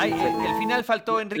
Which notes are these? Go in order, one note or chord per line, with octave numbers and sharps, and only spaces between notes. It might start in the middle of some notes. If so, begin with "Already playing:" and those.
Already playing: E3 A3
G5
G#5
A3
A#5
A5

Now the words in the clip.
el, final faltó, Enrique.